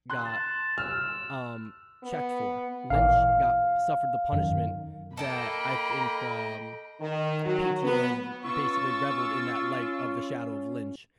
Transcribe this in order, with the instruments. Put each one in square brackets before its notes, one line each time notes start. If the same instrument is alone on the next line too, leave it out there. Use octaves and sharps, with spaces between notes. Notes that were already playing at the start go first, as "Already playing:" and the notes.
[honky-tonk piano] C6 F#6
[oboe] A5
[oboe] E6 [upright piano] F6
[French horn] B3
[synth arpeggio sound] A1 A#2 E3 [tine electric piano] F5
[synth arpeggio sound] F#2 D#3
[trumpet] A#3 [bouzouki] A4 A5 [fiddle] D#5 G5 [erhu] B5
[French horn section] D#3
F#3
B3
[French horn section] C#4 [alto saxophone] F4 [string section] C#6 E6 A6